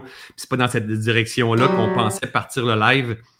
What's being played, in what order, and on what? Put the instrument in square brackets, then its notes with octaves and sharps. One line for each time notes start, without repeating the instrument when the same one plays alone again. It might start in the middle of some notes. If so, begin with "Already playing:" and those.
[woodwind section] F#3 [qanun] G3 G4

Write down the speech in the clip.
Puis c'est pas dans cette direction-là qu'on pensait partir le live.